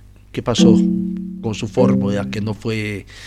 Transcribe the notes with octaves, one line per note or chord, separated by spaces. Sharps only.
F#3 A3 E4 B4
B2 G3 C4 G4 C5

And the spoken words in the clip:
¿Qué pasó con su fórmula que no fue,